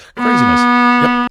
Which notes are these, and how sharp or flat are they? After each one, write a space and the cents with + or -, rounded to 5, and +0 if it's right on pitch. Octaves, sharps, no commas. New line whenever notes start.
B3 -25